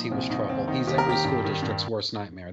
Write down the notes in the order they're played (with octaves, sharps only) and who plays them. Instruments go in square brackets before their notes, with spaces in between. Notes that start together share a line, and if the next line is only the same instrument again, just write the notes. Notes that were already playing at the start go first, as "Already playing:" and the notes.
Already playing: [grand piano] A#2 F3 D#4
C2 C4
C2 D#4
D#2 C4
D#3 D#4
D#2 G4
A#4
D#3 G4
G2
D#3
G2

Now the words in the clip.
He was trouble. He's every school district's worst nightmare.